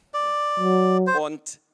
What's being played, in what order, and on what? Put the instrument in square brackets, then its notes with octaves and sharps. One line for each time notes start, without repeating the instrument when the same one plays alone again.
[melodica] D5
[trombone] F#3
[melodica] C5